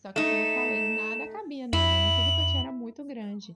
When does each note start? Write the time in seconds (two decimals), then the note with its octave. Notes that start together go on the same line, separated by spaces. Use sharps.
0.16 A3 D#4 E7
1.73 F2 E4 F#7